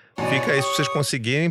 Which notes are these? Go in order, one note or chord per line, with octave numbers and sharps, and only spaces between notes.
A1 B2 D#4 C#5 D5 G#5
G4 C#6 D#6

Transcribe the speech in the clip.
fica aí se vocês conseguirem.